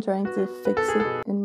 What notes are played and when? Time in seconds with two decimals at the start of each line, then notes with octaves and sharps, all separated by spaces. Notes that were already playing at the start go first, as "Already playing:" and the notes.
0.25 B3 F#4
0.65 B3 B4
0.77 A4
0.88 G#4
1.00 A4
1.05 B2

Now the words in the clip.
trying to fix it in